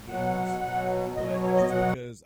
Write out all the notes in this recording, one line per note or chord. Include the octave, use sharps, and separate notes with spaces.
B2 F#3 F#5
B2 F#3
B2 F#3 D#5
C#5
C#5
D#5
B2 F#3 F#5